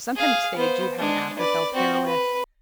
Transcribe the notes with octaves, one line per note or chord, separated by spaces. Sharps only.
G#4 F5
B3 C5
G#3 D4
B4 D5
C4 F#4
B4